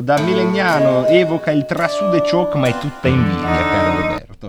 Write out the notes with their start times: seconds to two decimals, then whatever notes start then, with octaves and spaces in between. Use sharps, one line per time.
0.17 A2
0.68 B2 D#3 G3 G#3
1.08 F#4
1.77 D4 E4
2.65 B3 C4 F4 B4
3.05 E2 D3
3.43 D#4 F#5